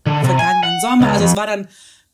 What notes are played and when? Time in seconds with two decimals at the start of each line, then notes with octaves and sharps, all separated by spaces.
0.06 D3
0.24 C3
0.39 G#5
0.63 F#5
1.01 C#2
1.20 F2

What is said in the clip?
vergangenen Sommer. Also es war dann